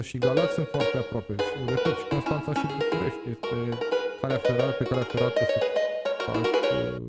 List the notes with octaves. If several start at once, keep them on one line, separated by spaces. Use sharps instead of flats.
G#4 B4
A#4 C#5
B4
A#4 C#5
G#4 B4
A#4
B4
F#4 A#4
E4 G#4
C#4 E4
C#4 E4
G#4
A#4
E4 G#4
F#4 A#4
B4
A#4
G#4 B4
A#4 C#5
B4 D#5
A#4 C#5
F#4
G#4
A#4
B4
A#4 C#5
D#5
C#5
G#4 B4
B4 D#5
A#4 C#5
F#4 A#4
E4 G#4
F#4 A#4
G#4 B4
A#4 C#5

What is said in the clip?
și Galați sunt foarte aproape, și, repet, și Constanța și București este calea ferată, pe calea ferată se fac